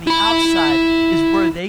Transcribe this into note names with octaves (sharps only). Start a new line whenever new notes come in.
E4 B5